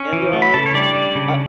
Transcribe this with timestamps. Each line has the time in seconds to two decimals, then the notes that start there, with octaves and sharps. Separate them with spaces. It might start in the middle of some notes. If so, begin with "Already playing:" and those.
Already playing: C#4
0.13 E3
0.33 A3
0.42 B5
0.54 C#3 A4 A5
0.66 C#5
0.74 G3 D4 D5
0.95 G3
1.15 C#3